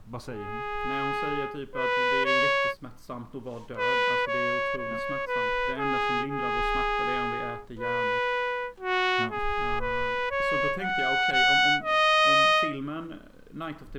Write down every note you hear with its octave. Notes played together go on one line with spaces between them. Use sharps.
G#4
B4
C#5
B4
C#5
C#5
B4
G#4
G#4
B4
F#4
G#4
B4
C#5
F#5
F#5
D#5